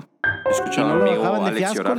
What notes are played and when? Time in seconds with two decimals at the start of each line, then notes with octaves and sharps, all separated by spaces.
0.24 G6
0.46 C5
0.58 F#4
0.91 B4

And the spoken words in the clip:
Yo escuchaba no a lo mi amigo bajaban de Alex fiasco, llorar.